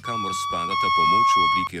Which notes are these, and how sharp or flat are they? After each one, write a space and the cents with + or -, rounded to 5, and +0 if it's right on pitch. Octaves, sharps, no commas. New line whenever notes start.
C#6 +45
C#6 -20